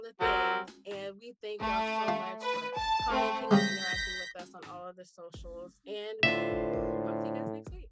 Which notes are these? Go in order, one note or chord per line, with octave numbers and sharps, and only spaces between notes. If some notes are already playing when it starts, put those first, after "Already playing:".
F#3 C4 G4 A#4
A3
F4
B4
A5
A3 C4
C#3 G3 G#3 G6 A#6 B6
A2 D3 F4 C5 E5